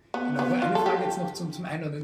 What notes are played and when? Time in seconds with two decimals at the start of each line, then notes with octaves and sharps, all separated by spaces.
0.14 B3
0.39 B3
0.62 F4
0.75 A4
0.86 G4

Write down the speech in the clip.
Genau, aber eine Frage jetzt noch zum, zum Einordnen.